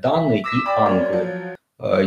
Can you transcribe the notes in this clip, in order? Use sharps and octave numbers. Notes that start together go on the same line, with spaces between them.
E5
D6 E6 A#6 B6
D5 G5 B5 D6
F#3 A#3 C#4
F3 F#3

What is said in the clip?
даны и англы. Э,